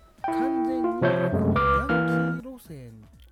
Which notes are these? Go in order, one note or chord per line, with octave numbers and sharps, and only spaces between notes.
E4 G5
F4
C3 F3 C#5 E5 G6
F#2 C3 G#3 A3
C#2 B4 D6 F6
E3 A#3 F6